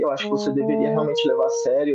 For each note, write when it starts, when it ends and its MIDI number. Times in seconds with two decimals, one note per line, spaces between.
0.21 0.51 56
0.60 1.03 57
1.11 1.69 70